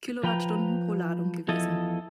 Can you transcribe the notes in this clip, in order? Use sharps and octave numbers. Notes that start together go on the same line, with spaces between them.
F3 B4 G5 A#5
E2 F3 E4 A4 D#5